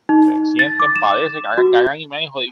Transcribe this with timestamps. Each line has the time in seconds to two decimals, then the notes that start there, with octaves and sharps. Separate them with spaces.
0.09 D#4
0.59 A6
0.80 D6
0.96 E7
1.58 F#4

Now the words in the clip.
se sienten, padecen, cagan, cagan y me y,